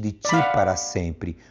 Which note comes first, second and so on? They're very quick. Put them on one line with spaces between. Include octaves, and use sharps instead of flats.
D5 B5 F5 F#5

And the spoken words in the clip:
de ti para sempre.